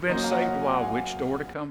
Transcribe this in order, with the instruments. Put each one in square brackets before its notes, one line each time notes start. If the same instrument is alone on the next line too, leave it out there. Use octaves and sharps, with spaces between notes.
[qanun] F#3 A#3 C#4 [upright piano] C5 D#5
[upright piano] F5
D#5 F#5
G#5
F#5
F5 G#5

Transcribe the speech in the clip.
been saved a while which door to come